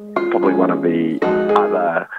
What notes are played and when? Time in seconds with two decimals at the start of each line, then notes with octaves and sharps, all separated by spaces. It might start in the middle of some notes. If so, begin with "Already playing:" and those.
Already playing: G#3
0.16 F4
0.43 G#3 C#4
1.22 F3 G#3 D#4 F#4
1.49 G#4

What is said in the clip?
probably one of the other